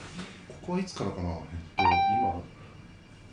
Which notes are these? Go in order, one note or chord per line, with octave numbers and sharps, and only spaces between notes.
G5
A#5
G5